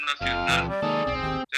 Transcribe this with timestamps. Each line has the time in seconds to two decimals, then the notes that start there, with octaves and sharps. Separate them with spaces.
0.21 F#1 F2 F5
0.49 C#2 A#2 E3 B4
0.69 G3 D5
0.82 D#3 G#3 A#3 D#4 G#4 A4
1.07 D1 B1 C4
1.22 D#1 G#1 D#3 G4